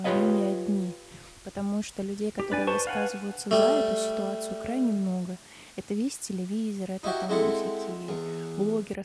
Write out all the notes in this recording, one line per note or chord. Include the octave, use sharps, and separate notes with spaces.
F4 G4 B4 C#5 D#5 F5
G4
D4 B4 D5 G#5
B4 C5 A5 C#6
F5 F#5 G#5
G3 A3
D#4 E4 F#4 G4
G#3 C4 E4 A4 F#5
E2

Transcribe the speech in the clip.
они не одни. Потому что людей, которые высказываются за эту ситуацию, крайне много. Это весь телевизор, это там всякие блогеры,